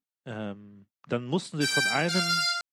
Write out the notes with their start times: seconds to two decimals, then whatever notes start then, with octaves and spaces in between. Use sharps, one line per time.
1.60 G5
2.07 F5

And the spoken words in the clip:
ähm, dann mussten sie von einem